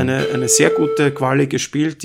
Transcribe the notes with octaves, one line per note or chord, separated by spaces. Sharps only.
A4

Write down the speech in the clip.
eine, eine sehr gute Quali gespielt.